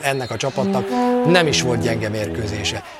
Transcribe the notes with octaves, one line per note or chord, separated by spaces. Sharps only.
G3
B3
E2
E2